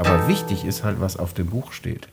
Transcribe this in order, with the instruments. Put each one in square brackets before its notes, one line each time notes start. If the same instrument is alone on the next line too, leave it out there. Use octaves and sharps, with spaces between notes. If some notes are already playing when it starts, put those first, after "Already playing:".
[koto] B2 E3 D#4 G4 A4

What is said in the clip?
Aber wichtig ist halt, was auf dem Buch steht.